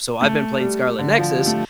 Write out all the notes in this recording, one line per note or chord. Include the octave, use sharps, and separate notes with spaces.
A3
G3
D3
F3
G3
A3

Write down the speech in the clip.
So I've been playing Scarlet Nexus,